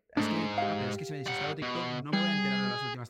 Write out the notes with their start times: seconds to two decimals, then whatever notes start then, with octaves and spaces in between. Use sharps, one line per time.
0.17 G#2 A3 D4
0.58 G4 F5
1.26 G3 F#5
1.62 B2
2.13 G3 G#4